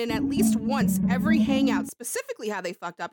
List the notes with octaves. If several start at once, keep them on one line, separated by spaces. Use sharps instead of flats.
D4
C#4
A3
F#3
G#3
A3
C#4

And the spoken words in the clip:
in at least once every hangout, specifically how they fucked up.